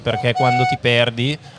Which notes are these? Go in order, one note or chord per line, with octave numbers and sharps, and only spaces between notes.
E5
F#5
F#5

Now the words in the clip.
perché quando ti perdi